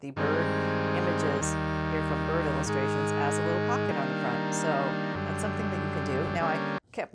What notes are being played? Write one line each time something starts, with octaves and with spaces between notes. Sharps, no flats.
G2 D#3 G#3 C4
D#2 D#3 G3
G#2 D#3 G#3
D#3 G3 A#3 D4
F#2 D3 G3
D3 G3 A#3 C#4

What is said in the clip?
the bird images here from Bird Illustrations as a little pocket on the front. So that's something that you can do. Now, I kept